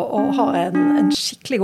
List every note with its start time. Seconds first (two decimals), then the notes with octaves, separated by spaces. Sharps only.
0.18 C#4
0.75 D4